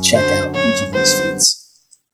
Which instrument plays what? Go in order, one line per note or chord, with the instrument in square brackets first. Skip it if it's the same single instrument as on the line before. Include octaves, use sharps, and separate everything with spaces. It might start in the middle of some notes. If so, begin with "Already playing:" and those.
Already playing: [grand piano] F#2
[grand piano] D3 F#3 [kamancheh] C5
[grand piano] F#2 [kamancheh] C#5
[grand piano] D3 G3 B3 [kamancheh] C5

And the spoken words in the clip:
check out each of those feeds.